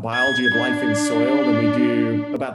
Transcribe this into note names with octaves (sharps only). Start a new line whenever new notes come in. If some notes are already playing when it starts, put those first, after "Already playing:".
G#6
D4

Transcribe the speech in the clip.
biology of life in soil than we do about